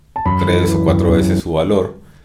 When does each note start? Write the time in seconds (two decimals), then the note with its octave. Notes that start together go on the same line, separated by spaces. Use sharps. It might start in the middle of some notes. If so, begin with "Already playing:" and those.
0.16 A5
0.25 F#2 B5
0.47 E3
0.68 E3
0.88 F#2
1.09 F#2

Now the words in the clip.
tres o cuatro veces su valor,